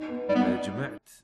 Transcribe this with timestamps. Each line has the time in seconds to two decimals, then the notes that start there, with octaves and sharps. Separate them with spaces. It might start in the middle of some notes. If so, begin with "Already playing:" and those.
Already playing: D#4
0.08 B3
0.29 G3 D#4
0.35 B3